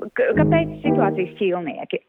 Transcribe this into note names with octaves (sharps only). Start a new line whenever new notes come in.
G#1 G#2 D#3 G#3
D#3 A#3 E4 G4 B4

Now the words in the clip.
kāpēc situācijas ķīlnieki?